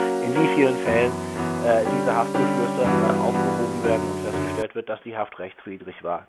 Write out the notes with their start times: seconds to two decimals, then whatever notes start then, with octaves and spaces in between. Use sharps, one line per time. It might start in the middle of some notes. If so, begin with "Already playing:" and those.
Already playing: F#3 A#3 C#4 F#4 A#4
0.35 F#3 A#3 C#4 F#4 A#4
0.86 F#2 E3 B3
1.35 F#2 E3 B3
1.85 D3 G3 C#4 G4
2.34 D3 G3 C#4 G4
2.84 G2 E3 G3 B3 F#4
3.34 G2 E3 G3 B3 F#4
3.84 F#2 D3 F#3
4.33 F#2 D3 F#3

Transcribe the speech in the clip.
in wie vielen Fällen äh, diese Haftbeschlüsse äh, aufgehoben werden und festgestellt wird, dass die Haft rechtswidrig war.